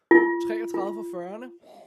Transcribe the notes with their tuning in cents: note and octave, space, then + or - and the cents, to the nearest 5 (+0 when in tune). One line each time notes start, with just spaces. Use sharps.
F4 -30
F4 -20